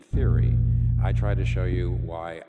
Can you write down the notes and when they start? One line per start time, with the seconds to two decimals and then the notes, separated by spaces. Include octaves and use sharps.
0.13 A1 E2 A#2